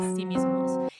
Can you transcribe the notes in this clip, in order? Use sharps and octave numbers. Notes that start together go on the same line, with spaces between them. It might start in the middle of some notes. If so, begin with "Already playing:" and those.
Already playing: F#3
C4